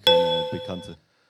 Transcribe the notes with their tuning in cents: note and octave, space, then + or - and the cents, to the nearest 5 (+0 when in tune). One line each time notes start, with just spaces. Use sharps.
C5 -45 A5 +0